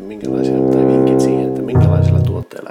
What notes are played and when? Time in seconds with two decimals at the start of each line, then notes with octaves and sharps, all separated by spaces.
0.23 C2
1.75 F#2 B2 D#3